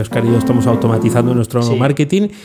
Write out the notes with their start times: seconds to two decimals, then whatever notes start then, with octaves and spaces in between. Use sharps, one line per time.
0.11 G3 A#3
0.27 A3 C4
0.42 A3 C4
0.67 A3
0.71 G3 A#3
0.91 F3 A3
1.20 F3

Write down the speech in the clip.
Oscar y yo estamos automatizando nuestro marketing,